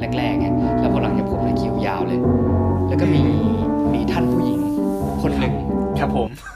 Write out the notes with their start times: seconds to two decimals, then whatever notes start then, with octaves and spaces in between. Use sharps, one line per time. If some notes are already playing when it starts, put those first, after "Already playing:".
Already playing: B1
0.16 D4
0.39 B1
0.62 B1
0.85 G3
1.08 G3
1.31 B1
1.54 G3
1.77 G3
2.00 B2
2.23 F#1
2.46 F#2
2.69 F#2
2.92 D3
3.15 F#1
3.38 A3
3.62 D4
3.85 C#2
4.08 B2
4.31 D4
4.54 D4
4.77 G3
5.00 C#2
5.23 C#2
5.46 C#2
5.69 G3
5.92 C#2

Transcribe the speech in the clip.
แรกๆไงแล้วพอหลังจากผมนะคิวยาวเลยแล้วก็มีมีท่านผู้หญิงคนหนึ่งครับผม